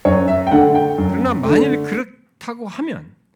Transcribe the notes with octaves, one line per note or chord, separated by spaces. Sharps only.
F#2 C#5
E5
G5
D3 A3 F#5
G5
F#2
A3
D3